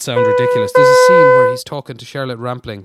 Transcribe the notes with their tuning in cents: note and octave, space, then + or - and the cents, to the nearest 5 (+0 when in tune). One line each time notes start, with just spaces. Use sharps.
B4 +5
B4 +40